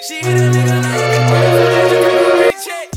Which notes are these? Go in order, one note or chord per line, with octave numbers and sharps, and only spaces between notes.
B2 F#4
B2 A4 D5 F5 C#7
F4 F#4 A#4 C#5 D#5